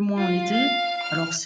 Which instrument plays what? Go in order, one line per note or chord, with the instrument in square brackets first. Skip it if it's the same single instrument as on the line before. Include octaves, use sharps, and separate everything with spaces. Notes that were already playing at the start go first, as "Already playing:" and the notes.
[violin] F4
F5
F6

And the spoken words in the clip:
moins en été. Alors,